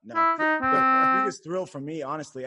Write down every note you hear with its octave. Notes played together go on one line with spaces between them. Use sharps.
E4
D#4
C4